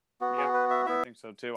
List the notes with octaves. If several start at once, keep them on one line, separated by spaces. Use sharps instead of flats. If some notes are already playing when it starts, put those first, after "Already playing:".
B3 F#4
G#4
B4
E5
B3 E4 E5